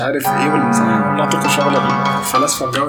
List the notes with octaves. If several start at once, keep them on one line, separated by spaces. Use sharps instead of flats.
C#3 G3 B3 G5
A5
C#6
D6
C#6
C#6
D6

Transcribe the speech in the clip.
عارف إيه والانسان مم. حيوان ناطق وشغل الفلاسفة والجو